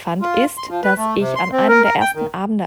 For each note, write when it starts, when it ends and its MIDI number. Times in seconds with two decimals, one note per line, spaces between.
0.22 0.45 65
0.57 0.66 84
0.69 0.81 53
0.84 0.94 71
0.97 1.15 57
1.19 1.34 48
1.36 1.48 84
1.52 1.68 60
1.69 1.84 70
1.84 1.95 70
2.01 2.11 79
2.15 2.26 51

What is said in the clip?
fand, ist, dass ich an einem der ersten Abende,